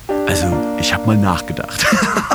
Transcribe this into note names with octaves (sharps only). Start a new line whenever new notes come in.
D4 G4
D4
F4
A#3 D4